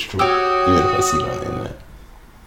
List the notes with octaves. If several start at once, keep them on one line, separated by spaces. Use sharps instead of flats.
F#4 G4 C#5 G5 D#6 E6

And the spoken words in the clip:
true. Even if I see it on the internet.